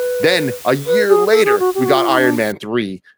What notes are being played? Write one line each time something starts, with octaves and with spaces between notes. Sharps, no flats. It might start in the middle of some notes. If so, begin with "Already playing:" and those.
Already playing: B4
B4
G#4
A4
G#4
F#4
G4
F#4
F4
E4
D4